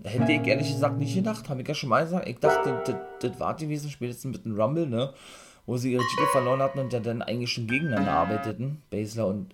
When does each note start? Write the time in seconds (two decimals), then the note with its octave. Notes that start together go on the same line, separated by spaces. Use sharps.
0.18 A#2 C#3 A#3 C#4 E5 G#5
2.45 G4 A#4 E5 F#5
5.99 C6 C#6 A#6
6.18 B4 C#5
7.70 G6
7.97 C#3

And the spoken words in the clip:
Hätte ich ehrlich gesagt nicht gedacht, habe ich ja schon mal gesagt. Ich dachte, das war gewesen, spätestens mit dem Rumble, ne? Wo sie ihre Titel verloren hatten und ja dann eigentlich schon gegeneinander arbeiteten, Basler und,